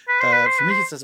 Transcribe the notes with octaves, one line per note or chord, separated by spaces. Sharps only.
B4
C5
B4
C5
B4
C5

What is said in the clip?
Äh, für mich ist das